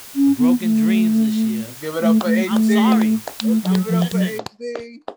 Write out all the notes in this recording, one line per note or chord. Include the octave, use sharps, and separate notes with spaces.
C#4
B3
A3
A3
A3
A3
A3
F#3
F3
F#3